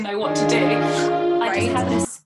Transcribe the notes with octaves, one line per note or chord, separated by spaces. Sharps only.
D#3 D4 F4 G#4
F#2 A2 C#4 E4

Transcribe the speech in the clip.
know what to do. I just had this.